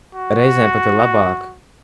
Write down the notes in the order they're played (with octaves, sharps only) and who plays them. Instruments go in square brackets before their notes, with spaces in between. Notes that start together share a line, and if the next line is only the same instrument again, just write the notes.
[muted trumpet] F#4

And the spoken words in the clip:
reizēm pat ir labāk